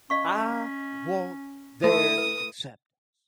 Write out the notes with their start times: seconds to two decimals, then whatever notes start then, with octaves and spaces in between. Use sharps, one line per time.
0.10 C#4 D#5 F5 C#6
1.84 A3 E4 D#6
2.18 B4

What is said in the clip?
I want their acceptance.